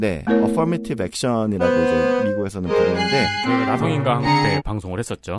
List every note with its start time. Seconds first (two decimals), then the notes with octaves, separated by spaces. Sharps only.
0.27 A3 B3 E4 A#4 C#5
1.60 B3 C5
2.68 G3 G#3 A#4 C5 D#5
2.97 G#5 F#6 C7
3.44 C4 G4
3.77 A#2 C#3
4.22 D3 C4 G#4 A#5 C#7